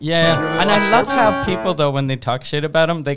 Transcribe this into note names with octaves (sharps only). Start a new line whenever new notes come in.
A2 D#3 F3 B4 D5
E4 A#4 B4 D#5 G5 B5
C#4 G5
A2